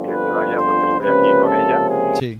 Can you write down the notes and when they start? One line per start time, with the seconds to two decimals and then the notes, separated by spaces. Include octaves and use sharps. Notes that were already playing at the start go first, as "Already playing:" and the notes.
Already playing: G1 F2 D3
0.10 B4
0.54 C5
0.99 C#2 C3 F3 A#3 C#4 B4
1.44 A4
1.88 G#4